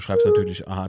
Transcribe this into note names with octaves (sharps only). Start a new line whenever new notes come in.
A#4
G#4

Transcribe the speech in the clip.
schreibst natürlich ah,